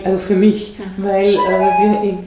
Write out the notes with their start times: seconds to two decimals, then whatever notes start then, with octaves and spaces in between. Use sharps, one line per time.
1.38 B5
1.49 E5
1.60 G#5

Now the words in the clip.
also für mich, mhm. weil äh, wir,